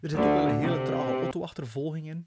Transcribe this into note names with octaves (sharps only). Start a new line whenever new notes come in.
D2 D3
C3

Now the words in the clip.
Er zit ook wel een hele trage auto-achtervolging in.